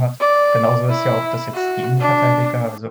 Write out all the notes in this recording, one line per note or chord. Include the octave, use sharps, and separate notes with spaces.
D5
E4
F#4
D4